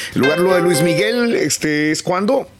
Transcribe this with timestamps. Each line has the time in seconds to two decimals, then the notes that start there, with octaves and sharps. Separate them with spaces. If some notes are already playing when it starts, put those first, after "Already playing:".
0.23 C5
0.49 G4
0.74 C5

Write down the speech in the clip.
El lugar lo de Luis Miguel, este, ¿es cuándo?